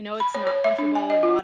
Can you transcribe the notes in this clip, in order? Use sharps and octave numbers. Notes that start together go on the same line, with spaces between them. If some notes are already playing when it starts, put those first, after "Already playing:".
B5
C#5
C#5
E5
D4
G#5
D#5
F4